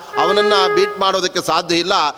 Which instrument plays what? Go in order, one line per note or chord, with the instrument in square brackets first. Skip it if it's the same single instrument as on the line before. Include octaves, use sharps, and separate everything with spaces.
[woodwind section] G#4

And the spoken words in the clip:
ಅವನನ್ನು ಬೀಟ್ ಮಾಡೋದಕ್ಕೆ ಸಾಧ್ಯ ಇಲ್ಲ.